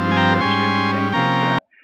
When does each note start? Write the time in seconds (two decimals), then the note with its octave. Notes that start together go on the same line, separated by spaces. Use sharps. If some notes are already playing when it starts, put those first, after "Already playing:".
Already playing: G2 F3 C4
0.11 G#5
0.16 G5 A#5
0.41 G#2 G3 C#4 G#5 C6
1.12 C3 F3 A#3 C#4 G5 A#5